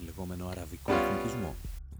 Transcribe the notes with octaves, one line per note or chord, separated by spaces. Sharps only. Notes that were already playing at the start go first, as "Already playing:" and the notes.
G3 B3 C#4 F4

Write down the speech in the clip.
λεγόμενο αραβικό εθνικισμό.